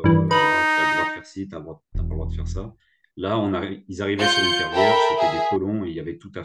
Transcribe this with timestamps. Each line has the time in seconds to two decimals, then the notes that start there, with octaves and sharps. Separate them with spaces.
0.04 G2 E3
0.31 D#4 B4
1.95 E1
4.20 F4 G6 C#7
4.73 A4 A#4 E5 G5 B5
5.17 G#4 E5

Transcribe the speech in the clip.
Euh, voilà, tu as le droit de faire ci, tu n'as pas le droit de faire ça. Là, on ils arrivaient sur une terre vierge, c'était des colons et il y avait tout à